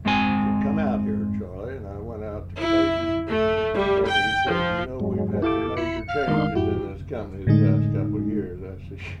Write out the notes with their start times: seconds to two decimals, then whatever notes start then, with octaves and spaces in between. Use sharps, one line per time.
0.05 G#2 G#3 C4 G#5
2.57 E4
3.26 A3
3.75 G3
4.08 G5
4.46 F3
5.00 G#2 F#3 G#3
5.42 E4 G4 A4 F5 D6
5.77 E4 B5 C#7
6.09 F5 F6
6.28 D#3 G#3 D4 D#4 A#4 C6
6.55 F2 G#2 E4 F#4 G4
7.47 A2 D3 G#3 D#4